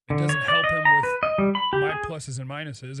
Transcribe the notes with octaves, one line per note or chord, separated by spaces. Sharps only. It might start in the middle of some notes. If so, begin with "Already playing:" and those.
D3
C#5
D5
D#5
A#5
B4
D#5
G3
B5
G4
G#4